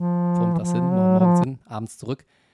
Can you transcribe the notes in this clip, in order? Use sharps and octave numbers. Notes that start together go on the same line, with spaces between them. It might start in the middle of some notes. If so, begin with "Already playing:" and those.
Already playing: F3
E3
F3
F#3
F#3
F3